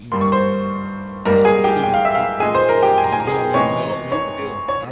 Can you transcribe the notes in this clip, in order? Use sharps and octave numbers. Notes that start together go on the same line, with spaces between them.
G2 G3 A#3 C6
C#6
C5 C6
G#2 G3 A#3 A#4 A#5
G#4 G#5
G4 G5
G5
F5
E5
F5
A#2 G#3 G#4 G#5
C5 C6
A#4 A#5
G4 G5
G#5
A#5
G#5
A#5
G#4 G#5
C3 E3 G#3 C#5 C#6
C#5 C#6
C#5 C#6